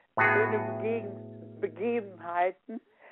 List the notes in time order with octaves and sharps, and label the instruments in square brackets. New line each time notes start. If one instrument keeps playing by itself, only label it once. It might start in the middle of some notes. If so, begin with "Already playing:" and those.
[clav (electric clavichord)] A2 B3 F#4 G#4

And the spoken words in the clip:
schöne Begegen Begebenheiten,